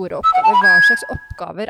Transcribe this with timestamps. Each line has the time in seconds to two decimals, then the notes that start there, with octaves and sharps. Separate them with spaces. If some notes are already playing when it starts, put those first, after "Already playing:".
0.24 E6
0.33 F#5
0.43 A5
0.53 B5
0.63 G#6